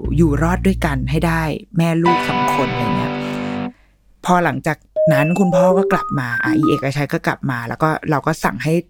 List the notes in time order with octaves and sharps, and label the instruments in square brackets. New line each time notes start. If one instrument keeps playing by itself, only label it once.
[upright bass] A#1
[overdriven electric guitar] G3 B3 [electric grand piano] F#5 B5
[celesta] D#5
E7
G5
C#5
G4
D#6
G6
D#4
D#6